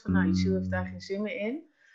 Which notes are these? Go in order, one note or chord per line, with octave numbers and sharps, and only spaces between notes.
F#2